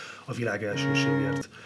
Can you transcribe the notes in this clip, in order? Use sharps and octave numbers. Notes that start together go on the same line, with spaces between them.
C#3 A#4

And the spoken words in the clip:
a világ elsőségért.